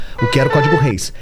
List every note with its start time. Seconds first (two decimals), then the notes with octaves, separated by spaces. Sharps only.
0.19 B4
0.50 A4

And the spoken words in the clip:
O que era o Código Reis?